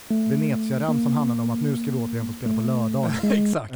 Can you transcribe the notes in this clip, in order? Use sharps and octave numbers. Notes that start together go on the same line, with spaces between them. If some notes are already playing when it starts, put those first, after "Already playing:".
A3
A#3
A3
G#3